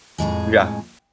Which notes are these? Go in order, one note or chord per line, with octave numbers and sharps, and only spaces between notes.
F2 A2 G#3 G#4